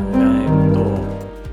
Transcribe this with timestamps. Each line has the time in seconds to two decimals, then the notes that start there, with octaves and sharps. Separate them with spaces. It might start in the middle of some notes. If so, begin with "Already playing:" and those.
Already playing: G2
0.12 C4
0.44 G2 D#3